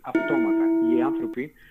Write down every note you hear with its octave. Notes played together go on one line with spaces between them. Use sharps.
E4